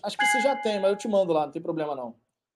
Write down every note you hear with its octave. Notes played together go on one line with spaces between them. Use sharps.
G#5 F#6 G#6 C7 F#7